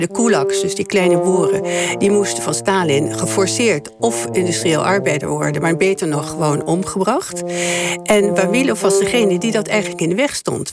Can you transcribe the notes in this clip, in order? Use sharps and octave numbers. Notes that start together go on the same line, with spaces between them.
G3
F3
G3
F3
A#2
A2
A#2
A2
A#2
C3
D3
D#3
F3
F3
G3
F3
D#3
F3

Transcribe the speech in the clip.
De kulaks, dus die kleine boeren, die moesten van Stalin geforceerd of industrieel arbeider maar beter nog gewoon omgebracht. En Wawilov was degene die dat eigenlijk in de weg stond.